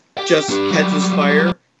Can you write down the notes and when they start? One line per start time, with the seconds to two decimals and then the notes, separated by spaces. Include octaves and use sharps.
0.18 G4 G5
0.50 D4 G4
0.71 F#3 G3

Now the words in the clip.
just catches fire,